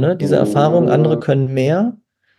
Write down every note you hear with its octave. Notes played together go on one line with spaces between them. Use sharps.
G2
F#2
G#2
A2
A#2
B2
A#2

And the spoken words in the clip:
Ne? Diese Erfahrung, andere können mehr,